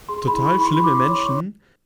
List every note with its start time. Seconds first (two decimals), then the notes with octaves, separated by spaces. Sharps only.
0.09 G#4 C6
0.27 B5
0.33 E4
0.46 C#6
0.58 E4 B5
0.66 C6
0.84 E4 D6
0.97 C#6
1.08 C#5 C6
1.25 C#6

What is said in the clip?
total schlimme Menschen,